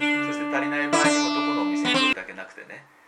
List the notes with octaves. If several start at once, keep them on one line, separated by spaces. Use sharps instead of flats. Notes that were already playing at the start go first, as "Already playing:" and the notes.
Already playing: D4
E4
D4
B3
C4